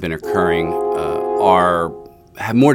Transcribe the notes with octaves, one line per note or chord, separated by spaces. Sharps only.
C4 F4 F#4 G#4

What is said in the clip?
been occurring uh, are have more